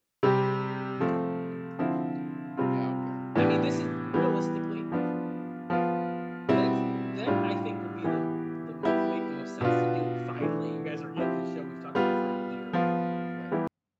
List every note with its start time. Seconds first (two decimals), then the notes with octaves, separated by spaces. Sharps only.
0.23 C3 G3 C4 G4
1.01 F3 A3 C4
1.79 D3 F3 C4 E4
2.57 C3 G3 C4 F4
3.36 A2 E3 B3 D4 G4
4.14 E3 G3 B3
4.92 F3 B3 D4 F4
5.70 F3 B3 F4
6.48 B2 G3 C4 E4
7.26 A2 G3 D4 F4
8.04 E3 B3 E4 G4
8.83 G3 B3 E4 G4
9.61 B2 B3 D4 F4
10.39 E3 A3 D4
11.17 F3 C4 E4 G4
11.95 G3 B3 F4
12.73 F3 B3 F4
13.51 E3 G3 B3 E4 G4